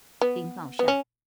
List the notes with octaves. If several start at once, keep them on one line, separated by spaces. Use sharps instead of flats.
B3
B3
C#4